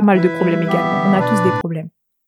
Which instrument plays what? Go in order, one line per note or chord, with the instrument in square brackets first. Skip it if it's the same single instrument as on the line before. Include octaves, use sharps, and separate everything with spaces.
[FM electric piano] E3 [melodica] E4 B4 E5
[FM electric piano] G3
[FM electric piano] E3 [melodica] B3 G4 E5
[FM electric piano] D3
[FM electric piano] B2 [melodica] D4 B4 D5
[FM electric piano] A2